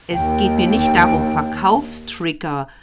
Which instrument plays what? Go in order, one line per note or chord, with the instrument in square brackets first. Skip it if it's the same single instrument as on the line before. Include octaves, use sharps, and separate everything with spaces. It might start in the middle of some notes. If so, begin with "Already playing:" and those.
[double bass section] D#2 [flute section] G5